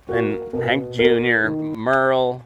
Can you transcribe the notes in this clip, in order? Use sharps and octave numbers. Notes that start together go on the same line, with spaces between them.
A#3 F#4
B2 A#4
A#3 A#4
D#3